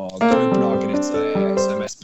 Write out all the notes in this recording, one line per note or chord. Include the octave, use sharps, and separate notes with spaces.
A#3
C4 A4
G3
C5
D4
A4
G3
C5